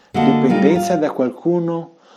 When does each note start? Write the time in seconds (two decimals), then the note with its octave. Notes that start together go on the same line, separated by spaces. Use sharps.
0.14 D3 A#3 F#4 D#5 F#5 A5
0.49 C#3 G3 D#4 F4 A4
0.75 F4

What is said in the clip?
dipendenza da qualcuno,